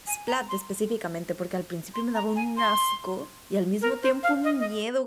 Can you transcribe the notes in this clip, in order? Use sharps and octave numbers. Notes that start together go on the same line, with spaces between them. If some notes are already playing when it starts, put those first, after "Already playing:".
G#5
A#5
C6
C6
A#5
G#5
C6
A#4
C5
F5
D#5
D#5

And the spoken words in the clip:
Splat específicamente, porque al principio me daba un asco y al mismo tiempo un miedo,